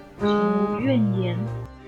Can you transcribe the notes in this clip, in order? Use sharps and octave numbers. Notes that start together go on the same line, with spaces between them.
G#3
A#2